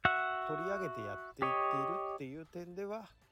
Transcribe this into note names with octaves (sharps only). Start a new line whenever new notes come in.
F#4 E5 F#5
G4 C#5 D#5